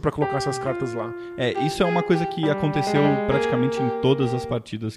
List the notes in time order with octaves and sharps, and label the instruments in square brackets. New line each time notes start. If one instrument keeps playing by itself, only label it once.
[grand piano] G4
F4
[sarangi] G4
G#4
G4
[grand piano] G3
[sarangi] G4
[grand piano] G#3
G3
[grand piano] G#3 [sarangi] G4
[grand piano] A#3 [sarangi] G#4
[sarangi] G4
G4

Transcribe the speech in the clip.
para colocar essas cartas lá. É, isso é uma coisa que aconteceu praticamente em todas as partidas